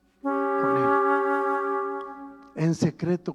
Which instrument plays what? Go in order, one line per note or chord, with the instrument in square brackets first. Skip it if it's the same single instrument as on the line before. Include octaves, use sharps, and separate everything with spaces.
[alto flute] C#4 [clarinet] G4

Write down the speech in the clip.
con Él. En secreto